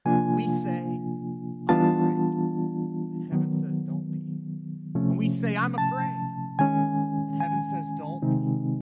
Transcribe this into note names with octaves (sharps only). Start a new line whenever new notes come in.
C3 F3 A#3 D4 F4 G#5
E3 G3 B3 D4 F4 A5
D#3 F#3 B3
C3 F3 A3 C#4
A5
D#3 G#3 C#4 G#5
G#5
C3 D#3 G#3 C4 D#4